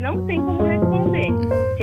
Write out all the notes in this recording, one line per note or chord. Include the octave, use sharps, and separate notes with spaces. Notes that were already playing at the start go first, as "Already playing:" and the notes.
Already playing: F#2
F#3
C#4
F#2
F2 G#2 G#3
F#2 A#2
F#2 A#2 F3
A#2 C#3
G#2 C3 F3
F#2 A#2
F2 G#2 A#3
C5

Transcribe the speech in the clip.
não tem como responder se